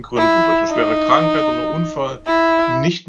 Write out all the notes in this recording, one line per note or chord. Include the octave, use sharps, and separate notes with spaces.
E4
D#4
E4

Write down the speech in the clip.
Gründen durch eine schwere Krankheit oder Unfall nicht